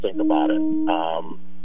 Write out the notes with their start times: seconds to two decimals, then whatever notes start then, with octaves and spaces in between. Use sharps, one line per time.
0.15 D#4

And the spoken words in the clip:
think about it. Um,